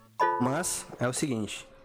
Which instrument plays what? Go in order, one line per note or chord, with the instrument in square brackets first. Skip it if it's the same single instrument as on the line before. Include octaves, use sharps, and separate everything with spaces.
[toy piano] F4 A4 C5 D#5 A5 B5